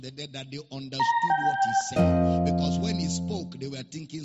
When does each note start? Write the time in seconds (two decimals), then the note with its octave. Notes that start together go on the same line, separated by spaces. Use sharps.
1.00 A#5
1.30 G5
1.96 F2 B2 F3 F4 A#4 D#5